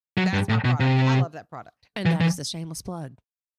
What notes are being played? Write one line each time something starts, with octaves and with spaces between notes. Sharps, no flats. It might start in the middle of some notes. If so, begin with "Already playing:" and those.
F#3
G2
A2
B2
C3
E3
E3